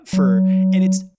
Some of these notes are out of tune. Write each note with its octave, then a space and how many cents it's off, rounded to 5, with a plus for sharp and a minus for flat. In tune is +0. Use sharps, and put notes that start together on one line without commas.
F#3 +30